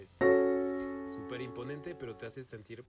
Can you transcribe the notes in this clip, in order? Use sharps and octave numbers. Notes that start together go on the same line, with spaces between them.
C#4 F#4 A4 A#6